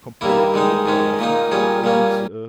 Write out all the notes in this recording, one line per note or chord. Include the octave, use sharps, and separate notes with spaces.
G2 D#3 G3 A#3 E4
D#3 G#3 D#4
G#2 D#3 G#3 C#4
A#2 A#3 D#4
A#2 G3 C#4 G#4
A#2 G3 A#3 C#4